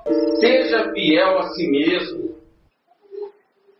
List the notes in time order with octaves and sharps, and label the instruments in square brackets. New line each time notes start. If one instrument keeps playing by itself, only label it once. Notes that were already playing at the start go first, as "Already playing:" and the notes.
[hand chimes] D#4 E4 A4 A#4 D5